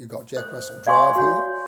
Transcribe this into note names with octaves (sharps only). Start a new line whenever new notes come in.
C5
D5 F5 G#5 C6 C#6
F#4 C#5